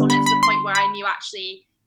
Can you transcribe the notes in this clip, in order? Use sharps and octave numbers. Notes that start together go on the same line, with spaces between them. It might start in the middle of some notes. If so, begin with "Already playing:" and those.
Already playing: D3 G3 B3
B5
B5
C6
B5